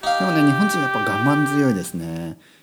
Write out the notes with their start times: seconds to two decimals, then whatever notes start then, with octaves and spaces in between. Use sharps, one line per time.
0.03 D#4 G4 F5